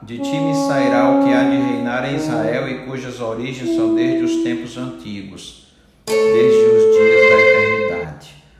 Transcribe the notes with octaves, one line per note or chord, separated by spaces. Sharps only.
C#4
D#3
E4
A3 A4 C#5
C5